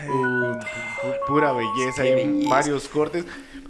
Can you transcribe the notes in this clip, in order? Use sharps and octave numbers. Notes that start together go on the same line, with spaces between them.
B5
F#6
D#5
C7
C#5
C#6
A5
C#6
C7
C5
D4
A5